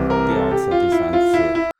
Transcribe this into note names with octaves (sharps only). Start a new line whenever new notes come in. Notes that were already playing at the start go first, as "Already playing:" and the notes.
Already playing: C2 C3 E3
A#4
A4
G4
F4
E4
F4
E4
E4